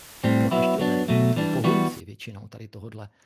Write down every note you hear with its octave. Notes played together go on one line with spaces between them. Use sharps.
A2 G3 C4
F#3 B3 E4
F#3 B3 D4
B2 F#3 A3
E3 G3 D4
E3 G3 B3 F#4